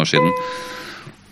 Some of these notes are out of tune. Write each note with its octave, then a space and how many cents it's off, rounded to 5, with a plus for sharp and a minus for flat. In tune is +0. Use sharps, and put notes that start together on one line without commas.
B4 +35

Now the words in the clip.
år siden.